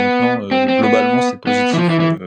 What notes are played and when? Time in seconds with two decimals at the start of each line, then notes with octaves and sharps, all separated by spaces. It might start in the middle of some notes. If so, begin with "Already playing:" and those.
Already playing: B3
0.51 C4
0.68 C4
0.83 B3
1.47 B3
1.73 E3
1.79 F3
1.90 E3
2.00 E3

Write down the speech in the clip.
non, globalement c'est positif.